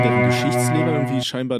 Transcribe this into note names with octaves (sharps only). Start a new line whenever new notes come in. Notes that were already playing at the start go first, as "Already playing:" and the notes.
Already playing: B2
B2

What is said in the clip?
deren Geschichtslehrer irgendwie scheinbar